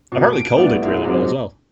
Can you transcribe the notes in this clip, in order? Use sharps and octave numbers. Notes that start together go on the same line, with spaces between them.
B2
D7
E3 G3 A3 B3 D4 E4
E1 G#3 E4
G#2 C3 F3 F#3 G#3